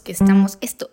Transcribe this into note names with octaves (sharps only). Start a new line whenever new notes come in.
G3